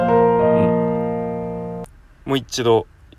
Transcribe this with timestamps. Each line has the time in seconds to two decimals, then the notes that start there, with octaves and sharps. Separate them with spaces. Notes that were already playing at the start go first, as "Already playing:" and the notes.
Already playing: A#2 F3 C5 F5
0.08 A#4
0.39 A#2 F3 D#5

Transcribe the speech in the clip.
うん。もう一度、